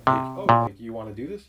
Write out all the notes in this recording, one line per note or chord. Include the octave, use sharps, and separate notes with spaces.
C3
A#2